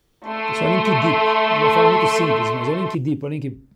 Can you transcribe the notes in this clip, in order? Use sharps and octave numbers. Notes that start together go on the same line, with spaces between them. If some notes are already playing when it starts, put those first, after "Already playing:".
A3 A4 C6